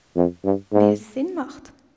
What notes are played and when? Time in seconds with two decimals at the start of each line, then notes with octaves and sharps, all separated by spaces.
0.16 F2
0.44 G2
0.73 G#2